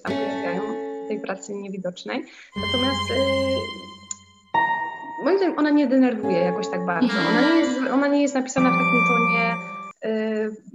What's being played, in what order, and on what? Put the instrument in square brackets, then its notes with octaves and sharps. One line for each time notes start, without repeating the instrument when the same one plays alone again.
[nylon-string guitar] A3 C#4
[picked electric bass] F#2 G3 G#3 [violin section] C6
[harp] A#5
[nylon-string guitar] C#4 A4 F5
[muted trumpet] A#3 [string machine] D4 B5
[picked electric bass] F3 G3 [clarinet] D6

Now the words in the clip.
tam pojawiają w tej pracy niewidocznej, natomiast yy, moim zdaniem ona nie denerwuje jakoś tak bardzo, mhm. ona, nie jest, ona nie jest napisana w takim tonie, yy,